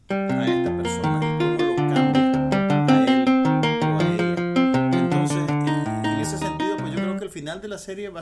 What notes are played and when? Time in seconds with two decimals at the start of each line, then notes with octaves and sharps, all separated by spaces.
0.10 G3
0.29 C3
0.47 F4
0.66 F2
0.85 A#3
1.04 D#3
1.22 A#3
1.40 F4
1.59 F4
1.78 D3
1.96 C4
2.15 C4
2.34 D2
2.52 G3
2.70 D3
2.88 C4
3.07 C4
3.27 C4
3.45 D#3
3.63 A#3
3.82 D#3
4.00 F3
4.19 F3
4.37 F3
4.56 C4
4.74 C3
4.93 F3
5.11 D3
5.30 D3
5.48 D3
5.67 D#4
5.86 A2
6.04 D#4
6.23 D#2
6.42 D#4
6.60 D#4
6.78 C2
6.97 G3